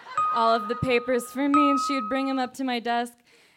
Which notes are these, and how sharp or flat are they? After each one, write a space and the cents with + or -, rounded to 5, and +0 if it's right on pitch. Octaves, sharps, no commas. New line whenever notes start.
D#6 +0
D#6 +35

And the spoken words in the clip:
all of the papers for me, and she would bring them up to my desk.